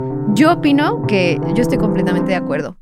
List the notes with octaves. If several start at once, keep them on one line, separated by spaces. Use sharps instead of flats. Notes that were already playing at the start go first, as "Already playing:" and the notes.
Already playing: C3
D3
E3
D3
C3
D3
E3
E3
G3
F3
G3
D4
C4